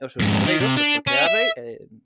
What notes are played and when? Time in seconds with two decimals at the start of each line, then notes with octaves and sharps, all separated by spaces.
0.19 F2 G#2
0.46 D#3
0.60 C3
0.77 D4
1.07 C#4
1.26 E5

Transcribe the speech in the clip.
e os seus herdeiros, pois porque era rei, eh,